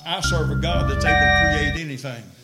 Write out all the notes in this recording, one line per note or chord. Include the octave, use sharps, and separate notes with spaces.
C2 F6
F1 C2 D5
F#5 G6 A#6 D7